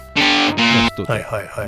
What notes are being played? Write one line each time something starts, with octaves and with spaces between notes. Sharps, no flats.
D3 G4
A#2